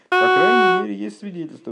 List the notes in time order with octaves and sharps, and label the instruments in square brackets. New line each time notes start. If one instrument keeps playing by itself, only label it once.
[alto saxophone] F#4